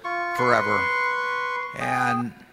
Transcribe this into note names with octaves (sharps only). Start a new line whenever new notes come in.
F4 C#6
B4 C6 C#6
G#4 G5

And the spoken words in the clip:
forever. And